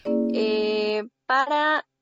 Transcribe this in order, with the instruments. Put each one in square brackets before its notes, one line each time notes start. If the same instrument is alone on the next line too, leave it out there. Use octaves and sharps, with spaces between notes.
[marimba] A#3 C#4 E4 G#4 D5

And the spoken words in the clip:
eh, para